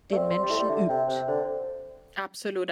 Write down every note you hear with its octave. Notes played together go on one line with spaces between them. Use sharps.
A3 D5
C4
C6
G3
A3 E4
G3
D3 E5
C3 G5
C3 C5
D3 C5